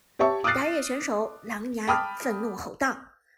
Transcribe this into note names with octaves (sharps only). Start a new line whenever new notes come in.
G4 C#5 E5 A5 C#6
D6 D#6 F6 F#6 A6 C7
G5 A5 B5 D6 D#6 F6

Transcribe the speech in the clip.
打野选手狼牙愤怒吼道